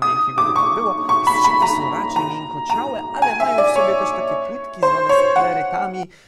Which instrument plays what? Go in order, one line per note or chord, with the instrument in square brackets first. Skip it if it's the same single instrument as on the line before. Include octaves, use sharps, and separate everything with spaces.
[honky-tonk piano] D#6
D6
C#6
C#6
B5
B5
A#5
A#5
A#5
G#5
E5
D5
C#5
C5
C#5
F#5